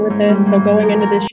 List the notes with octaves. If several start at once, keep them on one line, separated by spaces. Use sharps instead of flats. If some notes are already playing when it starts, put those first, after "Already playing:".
Already playing: E3 A#3 C#4
G#2
G3
E3
G#2
G#4
F3 A#4
F3 A#4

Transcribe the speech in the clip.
with this. So going into this